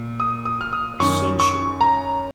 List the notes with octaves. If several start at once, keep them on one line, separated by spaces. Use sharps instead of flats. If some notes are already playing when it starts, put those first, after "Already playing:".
Already playing: A#2
D#6
D#6
F6
D#6
F#2 D#3 C#6
C#6
A#5